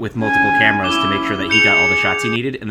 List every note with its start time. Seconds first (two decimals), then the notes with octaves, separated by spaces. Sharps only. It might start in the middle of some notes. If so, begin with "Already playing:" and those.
0.19 C#4 G#5
0.84 C#4 E4 D6 G7
1.50 G#4 G6 C#7 F7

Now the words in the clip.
with multiple cameras to make sure that he got all the shots he needed, and